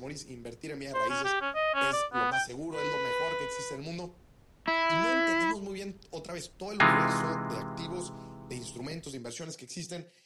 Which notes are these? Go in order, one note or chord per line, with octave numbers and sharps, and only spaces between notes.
C5
C#4
G4
C#4
D#5
C#4
D5
B3
G5
B4
E4
C3 E3 G#3 D#4 F4